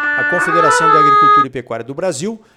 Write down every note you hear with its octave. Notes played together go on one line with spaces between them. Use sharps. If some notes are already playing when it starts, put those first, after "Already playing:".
Already playing: D4
F#4
G#4
A4
B4
A4
G#4